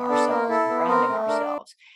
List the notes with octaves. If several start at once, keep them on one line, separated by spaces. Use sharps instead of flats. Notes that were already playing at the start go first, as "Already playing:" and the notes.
Already playing: B3
D4 A4
A#3 A#4
E4 A4
B3
C4 A#4
A3
D4 A#4